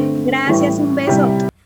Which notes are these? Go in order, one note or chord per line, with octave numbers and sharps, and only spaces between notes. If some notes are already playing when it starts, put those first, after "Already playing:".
Already playing: G2 D3 A3 C4
A2 E3 G3
C3 G3 E4 G4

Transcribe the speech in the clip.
Gracias, un beso.